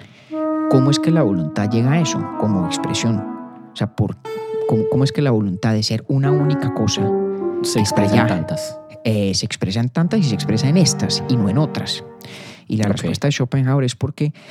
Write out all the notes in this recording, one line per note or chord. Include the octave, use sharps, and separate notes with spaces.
D#4
B3
A3
A#3
E4
C4
D#4
D#3
C#4
E4
A3
B3
A4
F#4
C#4
G3
F4
A5
D#4
D#5
D3 G3 A#3